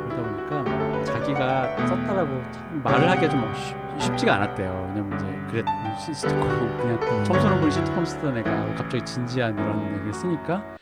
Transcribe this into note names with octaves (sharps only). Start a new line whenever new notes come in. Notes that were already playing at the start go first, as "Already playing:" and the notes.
Already playing: D2 D3 G3 B3 F#4
E4
F#4
F#4
F#4
G1 F#2 D3 A3 G4
A4
B4
C#5
D5
F#5
G5
E5
E2 B2 A3
C#2 B2 G3 C#5
F#5
G5
F#5
G5
B1 B2 G3 B3 A5
G5
G5
F#5
A1 G2 D3
A5
G5
D2 D3 G3 B3 A4
G4
F#4
B4
A4
B4
D2 D3 F#3 B3 C#5
F#4
F#4
E4
A1 A2 E3
F#2 E3 A3
F#4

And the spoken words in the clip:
그러다 보니까 자기가 썼다라고 참 말을 하기가 좀 쉽, 쉽지가 않았대요. 왜냐면 이제 그랬 시- 시트콤 그냥 음. 청소년 분이 시트콤 쓰던 애가 왜 갑자기 진지한 이런 얘기를 쓰니까